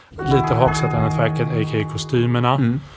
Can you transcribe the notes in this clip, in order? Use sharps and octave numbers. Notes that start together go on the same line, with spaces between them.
D#3 F#4
E4
G#4
F#4
G#4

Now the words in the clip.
lite Hagsätra-nätverket, a.k.a. kostymerna, Mm.